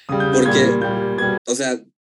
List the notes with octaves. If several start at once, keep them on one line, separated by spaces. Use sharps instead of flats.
C#3 G3 D#6
G6
G6
A#2 G3 G#6
A#2 G3 G6
B2 G3 G#6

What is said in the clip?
Porque, o sea,